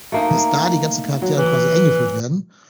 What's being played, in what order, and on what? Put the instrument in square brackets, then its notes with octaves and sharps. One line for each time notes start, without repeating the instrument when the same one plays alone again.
[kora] A3 A#3 D#4
F#3
[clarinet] E3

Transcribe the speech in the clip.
Dass da die ganzen Charaktere quasi eingeführt werden.